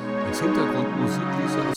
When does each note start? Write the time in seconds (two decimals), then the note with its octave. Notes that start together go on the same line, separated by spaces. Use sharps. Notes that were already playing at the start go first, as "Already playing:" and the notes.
Already playing: B2 G#3 D#4 C#5
0.22 C#5
0.64 C#3 F#3 D#4
1.05 D#5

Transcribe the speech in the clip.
Als Hintergrundmusik ließ er auf